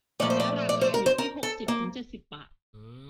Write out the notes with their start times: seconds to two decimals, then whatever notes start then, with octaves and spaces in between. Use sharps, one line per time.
0.20 A#2 F3 A3 D5
0.30 C5
0.40 D5
0.69 D5
0.81 C5
0.94 A#4
1.06 C5
1.18 A#4
1.43 A4
1.68 A#3